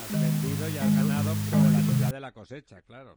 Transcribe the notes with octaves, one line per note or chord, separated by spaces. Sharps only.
D#3 G#3
G#2
D#3 G#3
G#2
D#3 G#3
C3